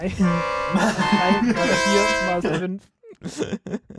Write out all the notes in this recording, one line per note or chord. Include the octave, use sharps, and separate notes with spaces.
C#4 B4 C5 D5
B3 D#4 F#4 A5 C6
E4 C5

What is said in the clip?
3, Mars 3, Mars 4, Mars 5.